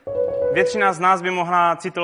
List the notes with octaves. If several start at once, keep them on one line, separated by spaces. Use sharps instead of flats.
C#5
B4
C#5
B4
B4